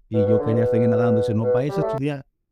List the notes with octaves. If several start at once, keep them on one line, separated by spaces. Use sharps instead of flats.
B2
B2
D3
B2
B2
G3
A3